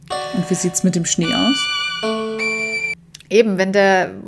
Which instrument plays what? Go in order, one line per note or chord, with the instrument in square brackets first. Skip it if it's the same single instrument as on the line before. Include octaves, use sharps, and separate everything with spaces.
[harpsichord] F#4 D5
[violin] D6 F#6
[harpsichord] A3
[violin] D7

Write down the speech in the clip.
Und wie sieht es mit dem Schnee aus? Eben, wenn der